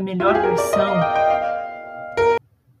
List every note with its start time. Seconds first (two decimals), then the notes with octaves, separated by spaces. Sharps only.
0.20 F4
0.28 G4
0.35 G#4
0.43 A#4
0.58 D5
0.73 D#5
0.87 F5
1.01 G5
1.15 G5
1.30 F5
2.17 A#4